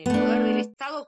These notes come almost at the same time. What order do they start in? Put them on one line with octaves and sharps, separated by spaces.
B3 A3 D4